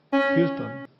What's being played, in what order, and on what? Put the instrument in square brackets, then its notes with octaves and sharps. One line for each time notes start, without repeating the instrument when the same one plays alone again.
[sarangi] C#4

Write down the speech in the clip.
Houston,